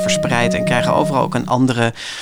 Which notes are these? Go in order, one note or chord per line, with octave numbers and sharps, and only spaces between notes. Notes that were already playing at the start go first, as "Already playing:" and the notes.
Already playing: F#3 D#5
D#3
F#3 D#5
D#3